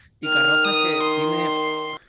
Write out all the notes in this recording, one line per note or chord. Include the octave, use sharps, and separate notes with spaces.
D#3 F6
D#6
C6